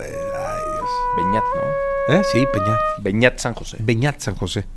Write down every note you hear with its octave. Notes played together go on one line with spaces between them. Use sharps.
C#5
D#5
B4
C#5
D#5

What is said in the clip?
eh, Ay, Dios. Beñat, ¿no? ¿Eh? Sí, Peñat. Beñat San José. Beñat San José.